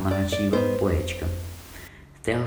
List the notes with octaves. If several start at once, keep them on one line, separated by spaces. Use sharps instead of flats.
D5
D5
G3 B3 D#4 C5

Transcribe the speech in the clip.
narrativa poética. Terra